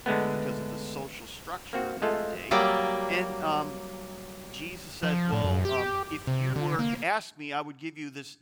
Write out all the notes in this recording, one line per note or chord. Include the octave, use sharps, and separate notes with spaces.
D3 G#3 A3 B3
A#3 C4 F#4
G#3 A3 F4 A4
F#3 G3 A#3 D5
F3
A2
F#2
G4
C3
D3
A#3